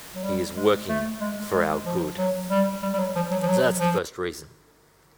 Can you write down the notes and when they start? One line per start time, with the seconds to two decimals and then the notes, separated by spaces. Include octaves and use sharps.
0.15 F#3
0.23 G3
0.56 G#3
0.89 A3
1.20 G#3
1.53 G#3
1.86 F3
2.18 F#3
2.50 G3
2.82 G3
2.93 G3
2.99 F#3
3.16 F3
3.31 F#3
3.43 F3
3.47 F#3
3.80 F3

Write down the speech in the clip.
He is working for our good. So that's the first reason.